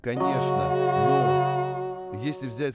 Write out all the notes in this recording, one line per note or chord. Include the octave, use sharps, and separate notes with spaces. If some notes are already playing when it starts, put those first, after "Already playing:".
C#3 F#3 F#4 D#5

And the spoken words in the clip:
конечно, но если взять